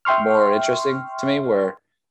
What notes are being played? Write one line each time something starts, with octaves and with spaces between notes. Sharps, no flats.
E5 G5 C6 C#6 F6